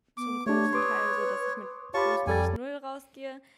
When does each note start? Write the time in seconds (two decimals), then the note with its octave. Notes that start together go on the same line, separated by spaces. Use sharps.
0.17 B3 D6
0.46 A3 D4 G4 C#5
0.73 B4 C6 D6 D#6
1.94 F4 G4 C#5 A5 B5 C#6
2.27 F2 G3 A4 G#5 A6